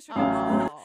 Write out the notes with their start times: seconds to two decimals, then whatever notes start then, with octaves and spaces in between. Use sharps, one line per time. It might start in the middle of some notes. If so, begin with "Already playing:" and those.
0.16 A1 A2 F#3 C#4 F5
0.49 A2 F#3 C#4